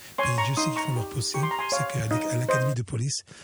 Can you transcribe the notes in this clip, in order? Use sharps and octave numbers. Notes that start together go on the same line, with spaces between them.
C#5 G#5 C6
A#5 C#6
D#4 C6 D#6
A#5 C#6
G4
G4 C#6
C6
A#5
G#5 C6
C#5 F5
D#4 D#5
C5 D#5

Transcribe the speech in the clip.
puis Dieu sait qu'ils font leur possible, c'est qu'à l'Académie de police,